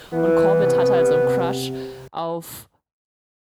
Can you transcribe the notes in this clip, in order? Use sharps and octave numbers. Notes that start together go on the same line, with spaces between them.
E3 B3
C3
C3